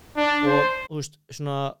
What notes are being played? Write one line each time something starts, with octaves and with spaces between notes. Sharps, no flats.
D4
C5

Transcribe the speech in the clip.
og veist, svona